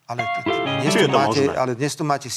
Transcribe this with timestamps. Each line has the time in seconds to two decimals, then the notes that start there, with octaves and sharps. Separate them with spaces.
0.19 F5 C#6
0.46 E4 F4 G4 A4 F5
0.65 C#3 C#4 G4 D#5
0.86 F#3 G3 A4 D5 E5
1.09 F#4 G#4 F#5 A#5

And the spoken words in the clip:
Ale dnes, tu máte, ale dnes tu máte...